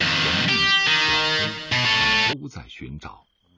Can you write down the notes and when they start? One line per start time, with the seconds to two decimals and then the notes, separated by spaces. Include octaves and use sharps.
0.01 F2 D#3
0.49 G4
0.87 D#3
1.72 B2
1.85 A4 C#5